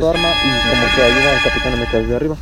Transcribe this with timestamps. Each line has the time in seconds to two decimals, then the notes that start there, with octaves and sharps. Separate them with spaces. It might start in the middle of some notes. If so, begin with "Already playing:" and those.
0.14 D4 G#5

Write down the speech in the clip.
su arma y como que ayuda al Capitán América desde arriba.